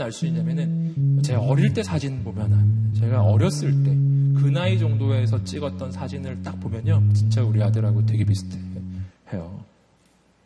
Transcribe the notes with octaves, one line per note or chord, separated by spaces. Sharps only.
E3
C#3
D3
A2
B2
C#3
F#2
F#2
G#2
A2
A2
G#2
D3
C#3
A2
A2
F#2
G#2
A2
G#2
F#2